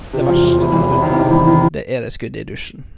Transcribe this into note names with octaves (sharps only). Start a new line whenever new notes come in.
C3 F4 G4
E1
E1
E2 E4
E1
C3
D#3
C3
E1
D#3